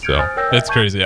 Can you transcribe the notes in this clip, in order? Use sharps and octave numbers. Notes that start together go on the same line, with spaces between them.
F6 G6 G#6 C#7 D7 F7
C5 G#5 D#6 F6 A6
A#4 C#5 G5 E6 G6 A#6
D#5 E5
G#5 A5 C#6 G6 G#6 D#7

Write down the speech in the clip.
So It's crazy.